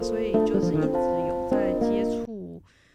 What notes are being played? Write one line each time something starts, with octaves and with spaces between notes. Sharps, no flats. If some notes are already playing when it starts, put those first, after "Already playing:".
Already playing: A#3 F4 A4 C5
A3 D4 F4 A4
G3
F3
D#3
C4
F4 C5 F5 A5
C4 D4 F4 A#4 D#5
A#3